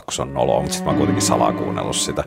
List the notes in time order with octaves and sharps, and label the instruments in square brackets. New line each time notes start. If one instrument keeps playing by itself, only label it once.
[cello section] F#3
[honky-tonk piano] G#2 D4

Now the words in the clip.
kun se on noloa, mutta sitten mä oon kuitenkin salaa kuunnellut sitä.